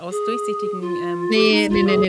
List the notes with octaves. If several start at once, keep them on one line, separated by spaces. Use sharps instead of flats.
G#4
F4
G4
D#4
F4
G#4